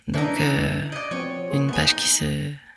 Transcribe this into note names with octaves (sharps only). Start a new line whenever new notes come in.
C#3 E3 A#3 D4 D#4
D5 D#5
F3 B3 C4 C#5
A#3 G#4 C5
B3 G#5
D#4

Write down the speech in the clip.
Donc, euh, une page qui se